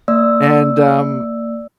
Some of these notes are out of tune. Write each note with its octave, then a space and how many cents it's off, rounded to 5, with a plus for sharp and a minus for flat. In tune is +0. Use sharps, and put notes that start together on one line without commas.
A#3 -25 D5 +0 E6 +0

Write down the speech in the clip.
And um